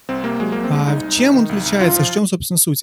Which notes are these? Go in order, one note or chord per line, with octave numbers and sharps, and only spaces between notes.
C2 C4
C3 A#3
F#3 G#3
C2 A#3
C4
C2 G#3
C2 D#4
C2
C3
D#3
C2
C2
F#2 F4
F3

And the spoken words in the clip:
А чем он отличается? В чем, собственно, суть?